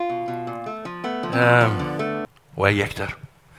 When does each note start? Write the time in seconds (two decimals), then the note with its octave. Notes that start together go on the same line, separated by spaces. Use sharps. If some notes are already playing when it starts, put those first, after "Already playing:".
Already playing: F4
0.09 B2
0.28 B2
0.47 A#2
0.66 A3
0.85 F3
1.04 A3 B3
1.23 F3
1.33 C4
1.42 F3
1.61 F3 B3
1.79 D3
1.99 A3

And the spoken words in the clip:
Eh, og jeg gikk der.